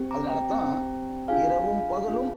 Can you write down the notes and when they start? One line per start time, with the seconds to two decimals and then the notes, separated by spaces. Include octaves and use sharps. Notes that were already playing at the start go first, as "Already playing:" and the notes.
Already playing: C4 G4
0.11 A#5 D6
0.30 G5 A#5
0.50 C4 G4
1.28 D4 F4 G#4 F5 G#5
2.07 D4 F4 G#4